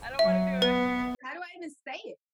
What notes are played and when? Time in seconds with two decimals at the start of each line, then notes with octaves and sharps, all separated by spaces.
0.19 F#3 E5
0.62 B3 B4